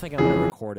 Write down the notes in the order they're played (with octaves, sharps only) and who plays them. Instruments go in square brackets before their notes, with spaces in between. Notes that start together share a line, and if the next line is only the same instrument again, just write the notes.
[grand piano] F2 C#3 E3 G#4